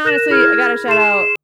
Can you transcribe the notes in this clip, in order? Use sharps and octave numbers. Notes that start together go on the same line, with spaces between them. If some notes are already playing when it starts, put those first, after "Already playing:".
A#4 F#6 A#6 E7
E4 G#4 B5 F6 G#6
G#4 C6 C7 E7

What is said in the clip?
honestly, I got to shout out